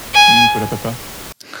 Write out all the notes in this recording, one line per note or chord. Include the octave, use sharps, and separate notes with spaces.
G#5